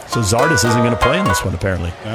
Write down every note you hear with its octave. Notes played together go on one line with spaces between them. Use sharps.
F4
A#3 B4
B2 A#3 D#4
C#5 D#5 F5 C6
B4 C#5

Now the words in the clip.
So Zardes isn't going to play in this one, apparently.